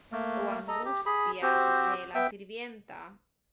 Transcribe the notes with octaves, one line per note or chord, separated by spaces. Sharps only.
A3 A#3
A4 D#5 A#5
G4
G#4 B5
C4 F#4 G4 C5
B3 E5 G5